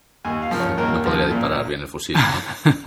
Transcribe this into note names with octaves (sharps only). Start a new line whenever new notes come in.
D#2 G#5
F5
C#3 F3 A#4
C#5
D#2 A#4
C#3 F3
A#2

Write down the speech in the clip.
No podría disparar bien el fusil.